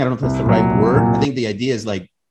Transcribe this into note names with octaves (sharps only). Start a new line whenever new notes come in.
C2
A#2 F#3
C2
A#2 F#3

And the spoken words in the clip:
I don't know if that's the right word. I think the idea is like